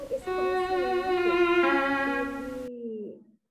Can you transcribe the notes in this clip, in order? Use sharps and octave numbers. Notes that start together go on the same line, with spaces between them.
F#4
F4
C#4